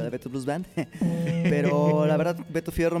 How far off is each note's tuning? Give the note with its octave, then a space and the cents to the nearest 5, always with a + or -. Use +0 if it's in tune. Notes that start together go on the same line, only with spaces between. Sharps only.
E3 +35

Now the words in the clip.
la Beto Blues Band. pero la verdad, Beto Fierro,